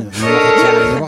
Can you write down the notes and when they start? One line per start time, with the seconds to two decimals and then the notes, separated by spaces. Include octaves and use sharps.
0.20 D4 A4 A#4 C#5 D#5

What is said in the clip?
je, mag het, Ja. eh, je mag